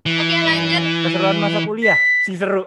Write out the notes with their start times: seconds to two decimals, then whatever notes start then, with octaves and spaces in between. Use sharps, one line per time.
0.06 E3
1.83 B6